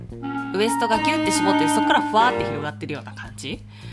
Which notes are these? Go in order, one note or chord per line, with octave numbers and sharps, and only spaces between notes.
C#4
A#5
D#4
D4
A#2 G3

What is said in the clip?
ウエストがギュって絞って、そこからふわって広がってるような感じ